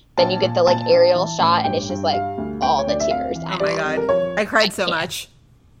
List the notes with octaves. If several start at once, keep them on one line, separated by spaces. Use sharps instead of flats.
A#1 A5
A#2
A#2 A5
A#1
E3
A1
G2 G5
G2
G3 F5
D2
D2 G5
C#5
D2 D5
E5
F2 F5
E3
G3 D5
F2
A#4
F3 C#5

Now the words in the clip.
then you get the like aerial shot and it's just like all the tears oh my god i cried I so much